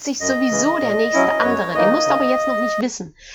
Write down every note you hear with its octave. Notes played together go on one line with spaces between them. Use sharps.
F#2 D#5
C#3 E3
A#2
F#3 C#4 E4
B4
F#2 C#5
E3 A#3 D#4 D#5
C#3